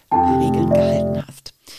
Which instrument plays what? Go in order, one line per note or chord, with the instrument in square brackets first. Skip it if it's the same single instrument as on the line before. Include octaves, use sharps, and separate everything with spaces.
[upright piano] F2 [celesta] G5 A5
[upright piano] C3
F1
F3
[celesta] D5 E5